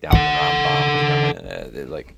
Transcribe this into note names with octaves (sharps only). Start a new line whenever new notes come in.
A4 F#5